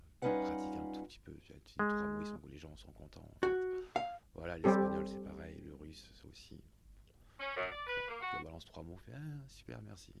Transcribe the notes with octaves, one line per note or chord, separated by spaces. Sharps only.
G3 C#4 D#4 F4 B4 F#5
G#3
F#4
F5
G3 C4 G4 A4
C#4
F#2
D5
B4
A#3
F#4